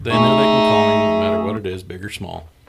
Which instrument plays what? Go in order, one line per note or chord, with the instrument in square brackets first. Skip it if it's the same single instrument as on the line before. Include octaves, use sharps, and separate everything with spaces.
[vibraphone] A3 C#6 [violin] D#4 [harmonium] G#4 E5